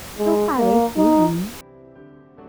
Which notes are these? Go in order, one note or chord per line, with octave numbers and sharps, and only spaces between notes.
G#3
A#3
D#4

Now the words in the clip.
都化为浮云。